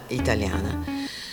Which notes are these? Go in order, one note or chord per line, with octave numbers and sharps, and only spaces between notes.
D4
E2 C#4
E2 D4
C#4
D4
C#4